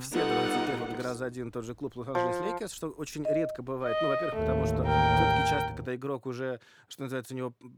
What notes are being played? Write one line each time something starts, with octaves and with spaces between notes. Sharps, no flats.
G3 B3 D#4 F4 A4 F#5
F3
D#5
D#5
A1 D#2 A3
A#4 G5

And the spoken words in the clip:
все 20 лет Лейкерс. он играл за один и тот же клуб Лос-Анджелес Лейкерс, что очень редко бывает. Ну, во-первых, потому что все-таки часто, когда игрок уже, что называется, у него